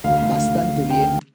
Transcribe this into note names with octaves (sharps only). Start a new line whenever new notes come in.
D2 F5
D2
D3
D3
D2 G5